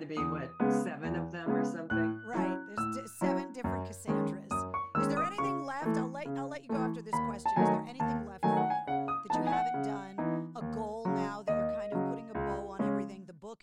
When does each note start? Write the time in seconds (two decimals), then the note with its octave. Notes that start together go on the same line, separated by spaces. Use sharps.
0.17 E2 D#6
0.60 C#3 G#3 B3
1.04 E2
1.46 C#3 G#3 B3
1.90 A2 F#6
2.34 F#3 C#4 E4
2.77 A2 E6
3.21 F#3 C#4 E4
3.64 F#2
4.07 D#3 G#3 C#4
4.51 F#2 D#6
4.74 C#6
4.95 D#3 G#3 C#4 E6
5.17 D#6
5.38 C#3 C#6
5.82 E3 A3
6.25 C#3
6.69 E3 A3
7.13 D#2 B5
7.46 A5
7.56 D#3 F#3 A3 D#4 G#5
8.00 D#2 A5
8.43 D#3 F#3 A3 D#4 G#5
8.57 F#5
8.70 G#5
8.87 C#3 F#5
9.08 D#6
9.30 E3 B3 D#4 A5
9.47 G#5
9.52 F#5
9.74 C#3
10.18 E3 B3 D#4
10.60 D#2
11.05 C#3 F#3
11.48 D#2 D#5
11.92 C#3 F#3
12.35 C#2
12.79 C#3 G#3 C#4